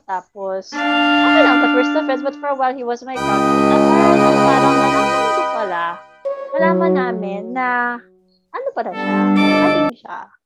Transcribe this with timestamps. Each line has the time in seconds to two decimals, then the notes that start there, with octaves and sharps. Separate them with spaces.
0.73 D4 F5
3.17 C#2 B4 D#5 G5
6.25 C#5
6.59 F#3
8.93 G3 B3 D4 A4
9.36 G1 F3 A4 D#5 D6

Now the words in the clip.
Tapos, okay lang, but we're still friends. But for a while, he was my crush. Tapos, apparently, parang nalaman ko pala, nalaman namin na, ano pala siya? Bading siya.